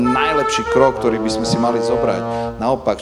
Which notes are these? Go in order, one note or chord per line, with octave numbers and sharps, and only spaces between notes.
A4
A#4
A2
A#2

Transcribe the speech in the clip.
najlepší krok, ktorý by sme si mali zobrať. Naopak,